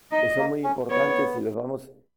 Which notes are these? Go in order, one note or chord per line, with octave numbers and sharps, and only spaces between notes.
D#4 D#5
A#3
C#4
B3 C#5